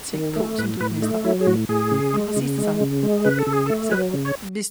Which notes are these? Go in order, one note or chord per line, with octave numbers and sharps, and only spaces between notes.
D#3
A3
A2 B4
A2 B4
A3 D#4
F#3 E4
G#4
A2 F#4
A2 G#4
C#3
G#3
C#3
G#3
C#3
G#3
C#3 B4
A4
C#3
G#4
A4
A3
F#3 B4
C#3
C#5